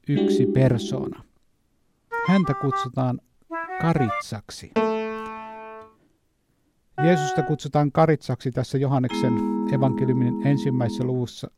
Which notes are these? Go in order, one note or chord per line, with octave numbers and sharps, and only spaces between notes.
G3 G#3 D4 E4 F#4 G4
A#4
C6
G4
G4
E4
F#4
F#4
D5 F5 D6
A3
F#4
G#3 B3 E4 G#4 A#5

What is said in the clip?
yksi persoona. Häntä kutsutaan karitsaksi. Jeesusta kutsutaan karitsaksi tässä Johanneksen evankeliumin ensimmäisessä luvussa,